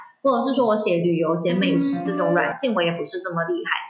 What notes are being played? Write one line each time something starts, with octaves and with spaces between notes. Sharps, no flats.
B3
C#4
C#4
F3
D4
D5
A#4